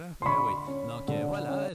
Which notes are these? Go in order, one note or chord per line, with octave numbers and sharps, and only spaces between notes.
C6
D3 B5 C#6
C#4
D3
C#4